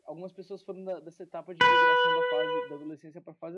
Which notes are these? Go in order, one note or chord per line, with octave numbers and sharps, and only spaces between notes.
B4